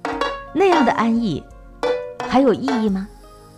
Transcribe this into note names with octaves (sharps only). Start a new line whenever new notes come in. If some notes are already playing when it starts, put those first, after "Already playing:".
D#3 C#4
C#5
C#4 D5 A#5
B4 D5
B3
A3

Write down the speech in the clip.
那样的安逸，还有意义吗？